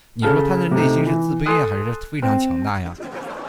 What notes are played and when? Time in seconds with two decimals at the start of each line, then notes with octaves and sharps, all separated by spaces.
0.22 C#3 A4 A5 F6
0.71 C3 A3 D#4
1.06 E3
1.46 A4 G#5 C6 D#6 F#6
2.22 C4